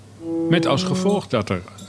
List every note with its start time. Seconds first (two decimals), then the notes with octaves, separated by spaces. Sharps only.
0.22 E3
0.69 F#3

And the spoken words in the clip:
Met als gevolg dat er